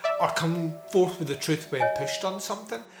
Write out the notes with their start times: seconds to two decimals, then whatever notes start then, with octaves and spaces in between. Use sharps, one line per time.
0.04 D5 E5
1.80 C#5 D#5 G#5